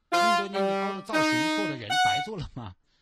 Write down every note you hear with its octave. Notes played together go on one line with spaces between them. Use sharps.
F4
G3
D#4
F#5